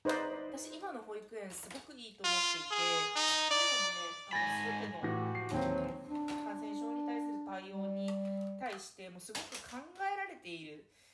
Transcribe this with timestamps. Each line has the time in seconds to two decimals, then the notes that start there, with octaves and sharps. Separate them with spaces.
0.05 D#4 B4 C5 D5 D#5
2.24 F4
2.71 G#4
3.16 D#4
3.51 D5
4.33 G#2 G#5 B5 A6 A#6
5.03 A2 E3 F#4 G4 A#6
5.35 C7
5.51 D#2 F#3 C4
6.09 D4
7.69 G3